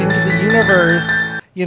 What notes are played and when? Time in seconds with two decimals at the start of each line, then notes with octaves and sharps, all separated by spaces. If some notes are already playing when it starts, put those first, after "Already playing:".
Already playing: A2 E3 A3 C#4
0.10 A6
0.30 B6
0.50 A6
0.62 A6
0.69 G6
0.81 G6
0.89 A6
1.09 A6